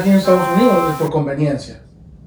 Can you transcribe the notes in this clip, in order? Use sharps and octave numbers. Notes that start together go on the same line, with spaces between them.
C4